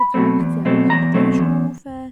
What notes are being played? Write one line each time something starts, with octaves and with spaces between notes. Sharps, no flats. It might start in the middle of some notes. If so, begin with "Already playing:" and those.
Already playing: B5
B2 F#3 A3 C4
E2
B2 F#3 A3 C4
E2 A#5
B2 F#3 A3 C4
E2